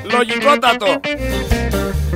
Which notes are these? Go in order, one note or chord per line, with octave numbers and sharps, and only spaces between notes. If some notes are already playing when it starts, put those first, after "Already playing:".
A3
A#3
A3
A#3
B3
C#4
D4